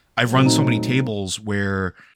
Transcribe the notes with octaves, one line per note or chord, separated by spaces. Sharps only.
A#2 F#3 A3
C4
D#4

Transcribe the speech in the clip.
I've run so many tables where